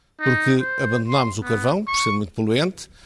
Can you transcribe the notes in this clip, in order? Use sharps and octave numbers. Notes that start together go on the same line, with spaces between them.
D#4
C5
C6
B3
C#6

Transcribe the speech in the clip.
Porque abandonámos o carvão, por ser muito poluente,